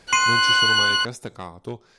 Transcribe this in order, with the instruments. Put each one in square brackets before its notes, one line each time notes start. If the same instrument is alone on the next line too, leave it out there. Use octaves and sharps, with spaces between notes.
[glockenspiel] C6 C7 D#7 [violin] F#6